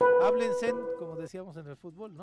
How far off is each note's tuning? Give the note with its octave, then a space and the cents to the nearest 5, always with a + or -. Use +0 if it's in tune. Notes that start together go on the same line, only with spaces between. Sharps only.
B4 +0
B4 +25